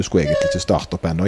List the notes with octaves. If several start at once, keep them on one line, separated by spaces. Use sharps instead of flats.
D5
C#5